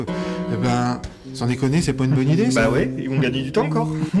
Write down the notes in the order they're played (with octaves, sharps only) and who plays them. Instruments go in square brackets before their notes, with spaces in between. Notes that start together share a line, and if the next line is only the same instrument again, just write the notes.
[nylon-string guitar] F3 F#3 D#4 B4
[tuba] C3
D#2
D#3